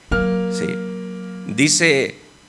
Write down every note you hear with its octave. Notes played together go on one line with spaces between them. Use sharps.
F#3 A#3 F6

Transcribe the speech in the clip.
Sí. Dice